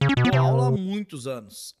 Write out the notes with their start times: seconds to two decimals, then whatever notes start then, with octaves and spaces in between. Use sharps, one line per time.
0.01 C#3
0.09 C#4
0.17 B2
0.25 B3
0.33 C3